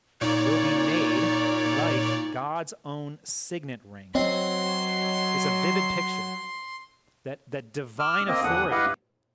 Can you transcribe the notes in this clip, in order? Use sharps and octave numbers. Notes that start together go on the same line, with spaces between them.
A#2 D#4 C#5 D5
F#3 C4 C#5 D#5 G5 C6
D6 E6 F6
A#3 C4 D#5
E2 D3 D4 F#5 D#6
E4 G4 B4 D#5 F5 F#5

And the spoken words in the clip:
will be made like God's own signet ring. It's a vivid picture that, that divine authority,